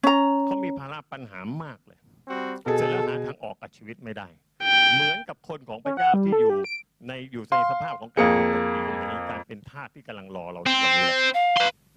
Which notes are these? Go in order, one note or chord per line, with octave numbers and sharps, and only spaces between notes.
C#4 A#5
G3 C4 F#4
B2 G#4 A4
G5
C#4
F#5
G3
A4
G4
D7
F5 C6
F2 A#3 G#4 C#7
C4
F5
B4 C6